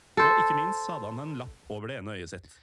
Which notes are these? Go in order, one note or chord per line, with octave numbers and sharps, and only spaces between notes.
A4 C5